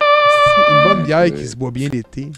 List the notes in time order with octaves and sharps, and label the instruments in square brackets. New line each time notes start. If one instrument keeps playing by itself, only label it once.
[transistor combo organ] D5